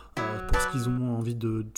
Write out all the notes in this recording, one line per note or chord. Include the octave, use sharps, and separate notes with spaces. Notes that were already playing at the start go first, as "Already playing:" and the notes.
F#3 E4
F#3 B4 D5 A5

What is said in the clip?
euh, pour ce qu'ils ont envie de.